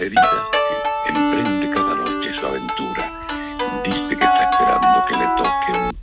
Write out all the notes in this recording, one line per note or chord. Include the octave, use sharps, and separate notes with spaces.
F#5
A3 E5
A4 D5
A4
D4
D4
G4
D4
A4
A4
E4
D4
B3
D4
C#4 F#5
C#4
F#4
E4
C#4
A4